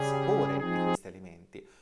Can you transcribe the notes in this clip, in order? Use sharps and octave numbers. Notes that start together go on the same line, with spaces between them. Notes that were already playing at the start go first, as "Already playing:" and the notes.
Already playing: C#3 G3 C#4 G#4
F3 C4 D#4 G#4